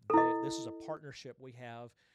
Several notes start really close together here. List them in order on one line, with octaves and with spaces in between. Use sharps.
A4 E4 D#5